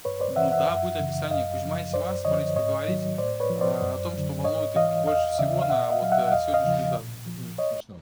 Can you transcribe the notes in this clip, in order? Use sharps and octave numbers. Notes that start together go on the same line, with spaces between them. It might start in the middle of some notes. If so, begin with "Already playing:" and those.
G2 B4 C#5
C5 D5
E3 E5 F#5
E5 F#5
F#2
C#3 E3
F#2 D#5 F5
C#3 F3
F#2 C5 D5
D3 F3 C#5 D#5
G#2 C#5 D#5
D#3 F#3
A2 C5 D5
B4 C#5
F3
C5 D5
F#2
D3 F#3
G#2 C#5 D#5
E3 D#5 F5
E2 D#5 F5
C#3 E3 D5 E5
F5
A#2 E5 F#5
D#5 F5
F#3 F5
E5 F#5
F#5
E2 D#5 F5
D#5 F5
C#3 F3
A#2
F3
C#5 D#5